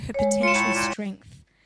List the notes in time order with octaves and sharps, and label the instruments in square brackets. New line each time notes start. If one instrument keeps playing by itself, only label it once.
[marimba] G#3 C#5
[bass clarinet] F4 [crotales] C#7 E7
[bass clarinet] A2
A#2